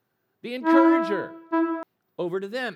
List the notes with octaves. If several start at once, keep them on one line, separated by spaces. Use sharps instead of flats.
E4
E4